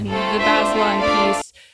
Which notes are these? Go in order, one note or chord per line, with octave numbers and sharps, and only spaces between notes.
A3 C4 F4 A4
A3 D4 F4 C5 E5
C4 F4 A4
A3 D4 F4 D5 F5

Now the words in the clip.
And the Bazelon piece